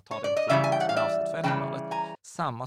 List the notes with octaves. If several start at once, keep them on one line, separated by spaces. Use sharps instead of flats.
C#5
D5
D#5
C#3 E3 G3 D5 E5
G#5
G5
F#5
F5
D5 E5
C#3 E3 G3 G5 A5
G#5 A#5